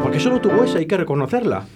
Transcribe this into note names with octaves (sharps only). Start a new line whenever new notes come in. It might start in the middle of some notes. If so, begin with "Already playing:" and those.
Already playing: D3 F3 C4 A4 D5
D3 F3 C4 A4 D5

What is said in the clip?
Porque solo tuvo esa, hay que reconocerla.